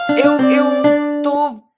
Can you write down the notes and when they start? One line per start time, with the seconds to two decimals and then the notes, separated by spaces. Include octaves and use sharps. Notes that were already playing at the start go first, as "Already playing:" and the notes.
Already playing: F5
0.09 D4
0.24 D4
0.39 C4 D5
0.84 D4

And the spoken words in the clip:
eu, eu tô